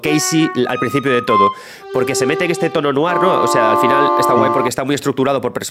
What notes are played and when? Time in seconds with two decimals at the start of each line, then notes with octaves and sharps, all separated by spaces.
0.03 F#4
0.64 D#6
1.27 C6
1.78 G4
3.07 D4 F4 G4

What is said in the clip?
Casey, al principio de todo, porque se mete en este tono noir, ¿no? O sea, al final está guay porque está muy estructurado por,